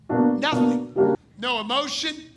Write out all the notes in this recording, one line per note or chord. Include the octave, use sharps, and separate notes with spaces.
B2 A#3 D4 F#4
B2 A#3 D4 F#4
C#3 G3 A#3 D4 F#4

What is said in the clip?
Nothing. No emotion,